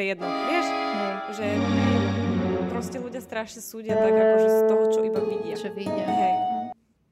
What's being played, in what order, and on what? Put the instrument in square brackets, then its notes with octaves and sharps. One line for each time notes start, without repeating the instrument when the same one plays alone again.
[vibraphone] C#4 D#5 G5 [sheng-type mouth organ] E4 D5 F5 [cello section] G#4
[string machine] G2 A#3 C#4 D6 A#6
F2 F#3
[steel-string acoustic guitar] A3
G#4
D#4
F#5